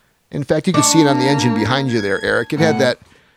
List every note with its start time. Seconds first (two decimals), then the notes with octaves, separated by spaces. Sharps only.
0.74 D4 C#6
1.10 A#3
1.89 G#6
2.56 A2 F#5